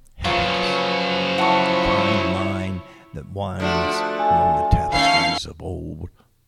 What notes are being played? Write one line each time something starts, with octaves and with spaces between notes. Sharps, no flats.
C#3 F3 F#3 F4 B4 C#5
E4 C#5 F#5 A5 C#6
F3 A3 D4 F#4
G#5
D#3 A3 C#4 F5 C7